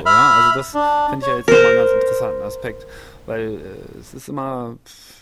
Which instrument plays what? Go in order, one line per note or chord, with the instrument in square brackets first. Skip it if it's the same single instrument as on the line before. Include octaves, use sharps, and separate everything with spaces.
[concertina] E5 B5 F6
D4
C#5
[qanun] A#4 C5